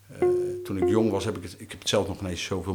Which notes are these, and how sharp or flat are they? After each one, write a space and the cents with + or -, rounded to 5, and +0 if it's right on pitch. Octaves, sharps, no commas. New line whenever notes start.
F4 +45
F4 +30